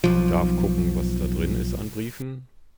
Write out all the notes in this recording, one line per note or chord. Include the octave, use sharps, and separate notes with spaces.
B1 F3